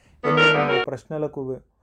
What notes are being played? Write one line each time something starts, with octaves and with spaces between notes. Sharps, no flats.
E2 B3
F3 A3 D4 A#4
A#2 D3 G3 B3
F#4 A#4